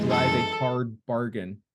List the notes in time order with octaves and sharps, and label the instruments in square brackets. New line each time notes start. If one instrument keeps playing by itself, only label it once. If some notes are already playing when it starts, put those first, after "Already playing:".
Already playing: [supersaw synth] F#2 E3 G#3
[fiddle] A4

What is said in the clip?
drive a hard bargain.